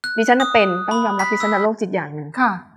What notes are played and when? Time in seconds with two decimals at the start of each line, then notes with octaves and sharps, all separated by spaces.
0.04 F#6
0.40 D#6
0.91 B5
1.19 B6
1.40 E6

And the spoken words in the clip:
ดิฉันน่ะเป็นต้องยอมรับดิฉันน่ะโรคจิตอย่างหนึ่งค่ะ